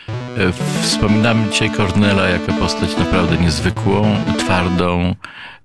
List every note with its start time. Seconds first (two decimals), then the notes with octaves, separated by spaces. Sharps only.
0.08 A2
0.13 B2
0.60 D3 F#3
0.76 E3 A3
0.92 A3 D4
1.07 A3 D4
2.02 A3 D4
2.50 A3 D4
2.97 B3 E4
3.13 A3 D4
3.28 B2 E3
3.44 B2
3.60 A2
3.76 A2
3.92 B2
4.03 B2 E3
4.15 E3 A3
4.27 A3 D4
4.39 B3 E4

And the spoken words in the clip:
E, Wspominamy dzisiaj Kornela jako postać naprawdę niezwykłą, twardą